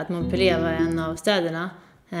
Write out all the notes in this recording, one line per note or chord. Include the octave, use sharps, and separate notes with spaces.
E2 B2 F#3 B3
B3
F#4
E4
E4